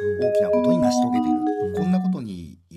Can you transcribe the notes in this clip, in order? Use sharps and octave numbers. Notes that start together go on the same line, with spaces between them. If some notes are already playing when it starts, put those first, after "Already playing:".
Already playing: G#4
D#5
B3
F#5
D#4
G#4
F#3